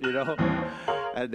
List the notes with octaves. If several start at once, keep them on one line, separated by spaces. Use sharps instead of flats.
F6 F#6 A#6 D#7 E7 F#7
A1 D#2 E3 G3 C4 C#5
C5
G#4 A#4 C#5 F5 C6 F#7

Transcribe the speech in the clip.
you know. And